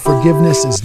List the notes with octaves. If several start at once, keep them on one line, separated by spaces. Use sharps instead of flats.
E4 G4